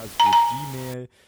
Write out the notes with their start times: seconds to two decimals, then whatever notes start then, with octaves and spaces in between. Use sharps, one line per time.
0.20 A#5
0.26 G#5
0.33 A#5